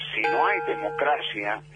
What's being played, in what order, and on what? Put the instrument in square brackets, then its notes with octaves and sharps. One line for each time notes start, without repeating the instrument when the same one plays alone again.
[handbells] A#4 G#5 G6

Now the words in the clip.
si no hay democracia,